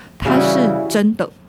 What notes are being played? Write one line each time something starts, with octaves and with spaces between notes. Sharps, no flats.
C#3 E3 G3 F#4 G#4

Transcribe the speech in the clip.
它是真的。